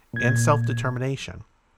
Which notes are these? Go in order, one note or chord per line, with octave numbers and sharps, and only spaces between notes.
A#2 G#6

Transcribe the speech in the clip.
and self determination